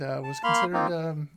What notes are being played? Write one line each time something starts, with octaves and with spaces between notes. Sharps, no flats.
A5
A#3 F5 B5 C6 F6
A#3 C4 D#4 F4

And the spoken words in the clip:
uh, was considered, um,